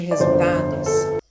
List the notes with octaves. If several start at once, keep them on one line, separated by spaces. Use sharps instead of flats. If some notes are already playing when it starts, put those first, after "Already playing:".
D5
G1 F2 D3 C5
A4